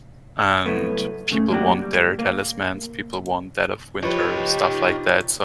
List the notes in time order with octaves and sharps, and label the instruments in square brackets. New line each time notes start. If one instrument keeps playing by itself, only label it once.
[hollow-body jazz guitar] C2 A2 F#3 A3 B3
G#2 C#3 A3
F#3 A#3 D4 F#4 G4
G3
A#3
[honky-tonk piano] F3 B4 [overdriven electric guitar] D#4 C#5 [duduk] G4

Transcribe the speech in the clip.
and people want their talismans, people want Dead of Winter, stuff like that. So